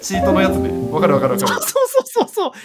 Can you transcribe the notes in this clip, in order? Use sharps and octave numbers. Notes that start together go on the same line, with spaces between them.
F2 F5
C#5
C3 F3 D#4
F4
F2 G4
C3 F3
A#2
G3
A#2
G3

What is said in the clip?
チートのやつね。わかるわかるわかる。そうそうそうそう。